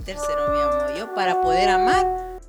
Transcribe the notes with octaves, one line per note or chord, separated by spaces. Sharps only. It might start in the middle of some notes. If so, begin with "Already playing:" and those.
D4
F#4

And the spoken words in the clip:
tercero me amo yo para poder amar